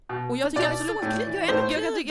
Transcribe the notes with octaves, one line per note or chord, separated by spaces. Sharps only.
B2
B2 D5
A2
E3
A2 C5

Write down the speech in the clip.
och jag Fast tycker jag, är absolut så, klu- jag är ändå Jag kan tycka